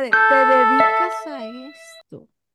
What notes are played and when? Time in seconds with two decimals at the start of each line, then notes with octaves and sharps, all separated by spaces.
0.13 A4 G6
0.80 E5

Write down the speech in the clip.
de, te dedicas a esto.